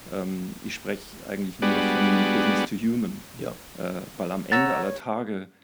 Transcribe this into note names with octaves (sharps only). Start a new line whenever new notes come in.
G3 G#3 B3 D4 F#4
C#5 F#5 A#5 E6 A6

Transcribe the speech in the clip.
Ähm, ich spreche eigentlich nur noch von Business to Human, ja. äh, weil am Ende aller Tage